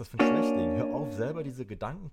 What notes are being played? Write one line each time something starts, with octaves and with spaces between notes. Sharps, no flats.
A#3 C#4 D4 F#4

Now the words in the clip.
das für ein Schwächling? Hör auf, selber diese Gedanken